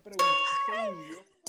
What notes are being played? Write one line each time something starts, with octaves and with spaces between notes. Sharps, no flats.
C#5